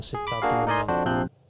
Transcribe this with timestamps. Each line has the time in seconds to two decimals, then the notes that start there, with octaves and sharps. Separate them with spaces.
0.14 G#4
0.27 B5 D6
0.42 A#3 D4 F#4 G#4 F5
0.67 D#4 A#4 D5 D#5 G#5 C6
0.88 F2 D4 F#4 C5
1.05 A#1 C3 F3 C4 F#6 G6